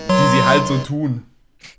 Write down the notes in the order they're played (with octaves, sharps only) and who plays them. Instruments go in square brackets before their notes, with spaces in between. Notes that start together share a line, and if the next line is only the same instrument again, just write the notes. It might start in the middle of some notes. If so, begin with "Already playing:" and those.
[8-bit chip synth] F#3 C#5 C6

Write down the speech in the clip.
die sie halt so tun.